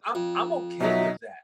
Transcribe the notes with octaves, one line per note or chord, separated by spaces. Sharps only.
F2
B2 F#3 D#4 E5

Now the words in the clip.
but I'm I'm okay with that.